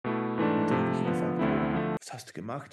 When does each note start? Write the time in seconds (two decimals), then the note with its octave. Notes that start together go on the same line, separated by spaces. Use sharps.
0.04 B2 A3 E4
0.38 G#2 E3 A3 D4
0.71 C3 F3 A3
1.05 D3 F3 B3
1.39 D2 D3 A3 C4 E4
1.73 D3 F3 A3